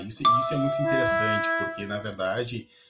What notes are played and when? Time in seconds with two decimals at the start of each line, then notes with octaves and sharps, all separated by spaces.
0.25 E5 D6
0.86 E4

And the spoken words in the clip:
Isso, isso é muito interessante, porque, na verdade,